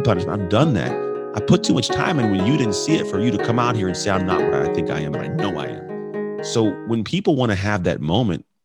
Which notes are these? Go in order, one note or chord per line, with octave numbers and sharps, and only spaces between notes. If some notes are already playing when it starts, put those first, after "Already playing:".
Already playing: C#3 G#4
F#3
D#4
B3
F#4
C#3 G#4
C#3
C#3
C#4
C#4 F#4
F#4
C#4
F#4
G#3 E4
C#3
G#3
C#3
D#3 F#4
F#3
D#3
D#3
F#4
D#3 G#4
F#3
C#4
D#3
D#3 F#4
D#3
G#3
G#3
D#3
D#4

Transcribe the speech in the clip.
punishment, I've done that. I put too much time in when you didn't see it for you to come out here and say I'm not what I think I am, and I know I am. So when people want to have that moment,